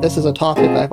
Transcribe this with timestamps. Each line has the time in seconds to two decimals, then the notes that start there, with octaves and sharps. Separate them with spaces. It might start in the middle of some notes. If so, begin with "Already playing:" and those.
Already playing: F#2 C#3
0.56 B2 G#3 C4 F4 G#4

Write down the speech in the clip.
this is a topic I've